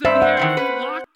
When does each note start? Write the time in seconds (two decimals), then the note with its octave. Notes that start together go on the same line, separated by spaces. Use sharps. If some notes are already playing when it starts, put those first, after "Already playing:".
0.05 G2 C5 D5 E5
0.22 F#5
0.37 D#3 E3 C4
0.57 C#4 B4